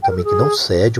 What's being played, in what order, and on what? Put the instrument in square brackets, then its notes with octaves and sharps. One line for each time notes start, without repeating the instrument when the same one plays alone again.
[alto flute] G5
A#4
A4
G#4